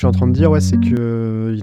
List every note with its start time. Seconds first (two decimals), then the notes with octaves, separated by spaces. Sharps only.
0.03 F#2
0.38 F#2
0.73 A#3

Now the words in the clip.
suis en train de dire, ouais, c'est que euh,